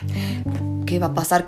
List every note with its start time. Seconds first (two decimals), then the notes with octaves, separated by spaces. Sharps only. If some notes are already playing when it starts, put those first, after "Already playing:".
Already playing: G2 D3
0.16 G3
0.30 B3
0.45 G2 D3 C#4
0.60 D4
1.08 C#3